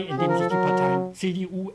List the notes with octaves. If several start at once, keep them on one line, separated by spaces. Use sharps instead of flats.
G4
F3 G#4
A#4
A4
F#3 A#4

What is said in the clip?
in dem sich die Parteien CDU,